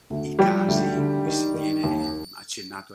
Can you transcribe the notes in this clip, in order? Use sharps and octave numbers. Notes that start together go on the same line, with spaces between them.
D2
F3 G3 G4
D2
D3
D#3
D#3
D#2